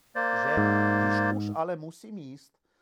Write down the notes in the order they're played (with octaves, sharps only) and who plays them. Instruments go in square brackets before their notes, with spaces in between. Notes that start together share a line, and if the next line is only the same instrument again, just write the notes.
[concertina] A#3 C5 D5
[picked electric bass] G#2